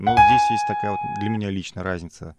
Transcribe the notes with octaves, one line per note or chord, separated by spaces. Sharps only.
F#5
G#5